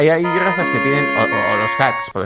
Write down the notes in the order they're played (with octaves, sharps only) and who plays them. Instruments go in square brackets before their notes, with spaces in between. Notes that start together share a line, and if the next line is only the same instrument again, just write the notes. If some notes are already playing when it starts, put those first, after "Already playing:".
[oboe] F4 [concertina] A#4 D#5 B5
[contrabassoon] C#2 [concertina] C#5
[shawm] C#5 [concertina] A#5